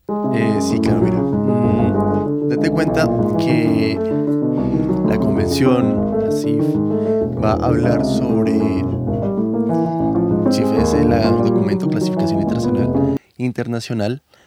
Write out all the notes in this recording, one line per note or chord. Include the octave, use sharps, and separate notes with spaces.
G#3
C3
G#3
F#2
A2
A#1
F#3
C#3
G#2
G#3
G1
G1
G#3
D3
D3
D3
C#2
E3
B1
A#2
G#2
E3
D#3
F#2
A3
A3
D3
D3
B2
C2
D#3
F#3
D2
C3
F2
C#3
C4
G#2
G#1
A3
D3
D3
D#3
G#2
A3
A3
E1
E2
E1
D3
C#2
C3
A2
A2
F#2
F#2
E1
E1
G#1
G3
A2
A#3
E3
E3
A1
F3
G#2
C4
G#3
D#2
D3
G1
A#2
G3
F#3
F#3
D#3
F#3
E3
C#2
A#2
B3
F1
C#3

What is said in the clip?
Eh, sí, claro, mira. Mm, date cuenta que la convención, la CIF, va a hablar sobre. CIF es el documento Clasificación Internacional, internacional